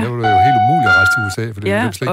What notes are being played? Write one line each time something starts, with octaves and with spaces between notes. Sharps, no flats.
F#5
F6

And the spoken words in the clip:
Ja. Der var det jo helt umuligt at rejse til USA, for det Ja, slet ikke